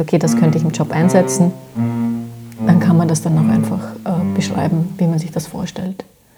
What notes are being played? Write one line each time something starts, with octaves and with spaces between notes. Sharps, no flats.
A#2
C3
A#2
A2
A2
G2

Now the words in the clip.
okay, das könnte ich im Job einsetzen, dann kann man das dann auch einfach äh, beschreiben, wie man sich das vorstellt.